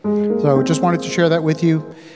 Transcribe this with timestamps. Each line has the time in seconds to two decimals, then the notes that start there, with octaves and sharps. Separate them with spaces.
0.04 G#3
0.30 A#3
0.56 C4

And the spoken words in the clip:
So just wanted to share that with you,